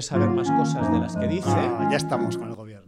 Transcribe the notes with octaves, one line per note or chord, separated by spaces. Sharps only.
G#2 F#3 A#3 F4
D#3 A#3 C#4
F#2 F3 A#3 D#4
F#2 F3 G#3
G#2 F#3 C#4 F4
D#3 G#3 C#4 F4
A#2 F3 G#3 C#4 F4